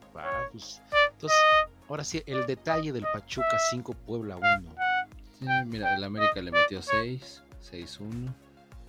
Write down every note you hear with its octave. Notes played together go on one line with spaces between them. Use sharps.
C#5
D5
D#5
D5
D#5
D#5
E5
F5
F#5
G5
G5
D#5
D5
C#5